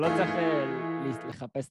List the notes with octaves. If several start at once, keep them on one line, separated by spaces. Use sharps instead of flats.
E3 A3 D#4 F4 G#4